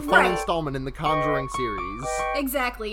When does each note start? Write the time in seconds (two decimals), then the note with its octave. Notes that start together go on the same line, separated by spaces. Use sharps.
0.08 A4 D5 G5 C6 C#6
1.05 B4 D#5 G5 C#6
1.54 C#6
1.78 D6
2.02 B4 D#5 G5 D6
2.19 C#6